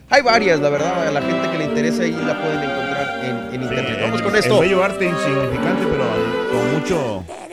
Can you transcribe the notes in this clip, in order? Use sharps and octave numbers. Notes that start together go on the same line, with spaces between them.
F#3 B3 D4
F3 G#3 C#4
E3 G3 C4 D5 E5
D3 G3 A#3
D#3 G3 B3 D4 F5 G5
F3 G#3 C#4
G3 A#3 C#4
D3 F#3 A#3 D4 E5 F#5
F3 A#3 C#4 D#5 F5
G3 C4 D5 E5
G3 C4 C#5 D#5
D3 G3 A#3 C#4 A4 B4
F3 A3 C4
G3 B3 D4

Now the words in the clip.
Hay varias, la verdad. A la gente que le interese ahí la pueden encontrar en, en Sí, internet. el- Vamos con El esto. bello arte insignificante, pero eh, con mucho